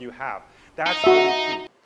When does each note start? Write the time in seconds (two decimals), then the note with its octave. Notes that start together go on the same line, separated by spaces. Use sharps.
0.86 D#4
1.04 F#4 E5